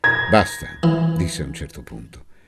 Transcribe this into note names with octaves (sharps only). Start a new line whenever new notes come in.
G#6 A#6
E3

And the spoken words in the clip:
Basta, disse a un certo punto.